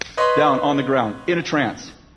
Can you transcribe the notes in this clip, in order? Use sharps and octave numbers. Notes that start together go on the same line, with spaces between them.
B4 C#5 D#5 B5 C6